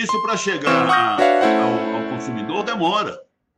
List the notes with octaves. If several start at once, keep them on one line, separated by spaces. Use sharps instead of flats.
C6
E3 C4 C#6 E7
F#5 C#6 D#6 F6 G6 A#6
D4 F#4 B4 C#5 E5 F5
A3 C#4 E4 C5 F#5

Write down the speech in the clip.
isso para chegar a, ao, ao consumidor demora.